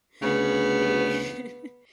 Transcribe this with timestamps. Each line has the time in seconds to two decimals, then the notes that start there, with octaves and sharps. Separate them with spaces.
0.22 D2 C#3 B3